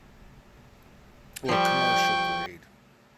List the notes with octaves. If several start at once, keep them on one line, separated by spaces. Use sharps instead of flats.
F3 G3 G5 C#6